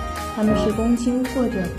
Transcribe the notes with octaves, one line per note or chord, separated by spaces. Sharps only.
C#3 F#3 D#5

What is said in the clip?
他们是公卿或者